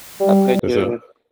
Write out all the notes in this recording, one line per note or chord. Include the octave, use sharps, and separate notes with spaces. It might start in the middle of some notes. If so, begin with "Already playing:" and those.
G3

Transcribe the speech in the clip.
après que